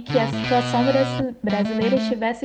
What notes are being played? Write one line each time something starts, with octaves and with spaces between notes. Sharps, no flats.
D3
C#3
A2
B2
G3
A3
G3
A3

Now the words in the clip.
que a situação brasileira estivesse